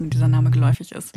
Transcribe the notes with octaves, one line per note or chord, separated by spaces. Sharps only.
B2